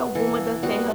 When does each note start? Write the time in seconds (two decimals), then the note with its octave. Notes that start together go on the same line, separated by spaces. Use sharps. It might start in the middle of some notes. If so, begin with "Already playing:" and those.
Already playing: B3
0.15 E3 A4
0.63 G3 B3 F#4